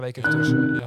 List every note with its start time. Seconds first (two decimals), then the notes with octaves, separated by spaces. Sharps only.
0.24 D#3 F#6
0.47 C3